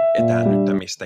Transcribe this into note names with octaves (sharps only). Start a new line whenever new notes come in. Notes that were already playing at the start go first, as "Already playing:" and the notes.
Already playing: E5
A#2
G3 D4